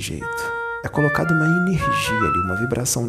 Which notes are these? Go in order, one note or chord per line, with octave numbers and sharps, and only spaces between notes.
A#4
D5
F5
C#5
B4
E6
F5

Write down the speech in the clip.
jeito. É colocada uma energia ali, uma vibração